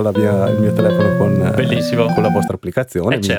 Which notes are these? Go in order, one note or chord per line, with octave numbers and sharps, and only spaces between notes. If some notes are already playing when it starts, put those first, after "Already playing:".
G3 B4
A#2
A3 C5
F3
F3 C#5
C5
F3 C#5
C3
C3
G#3
E3
B3 D5
E3
F3 G5
F#5
A#3 G5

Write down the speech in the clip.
la mia- il mio telefono con, eh, con la vostra applicazione, Eh, certo.